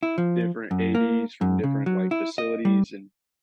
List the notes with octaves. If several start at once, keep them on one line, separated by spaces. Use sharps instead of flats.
E4
F3
F#2
A#3
F#2
C#3
F#3
E4
D#5
G3